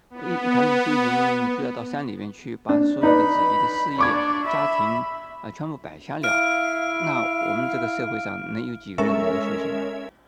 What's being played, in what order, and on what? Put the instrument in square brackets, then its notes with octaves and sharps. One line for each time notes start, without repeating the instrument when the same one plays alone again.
[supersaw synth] B3
[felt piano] D4
[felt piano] D#4 B4 D5 [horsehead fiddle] B5
[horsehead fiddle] D4 D5 [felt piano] C#6 D6 G#6
[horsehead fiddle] E5 B5
[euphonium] E4 [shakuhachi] F5 [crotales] F6 D7
[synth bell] G#3 C#4 A4 A#4 C#5 E5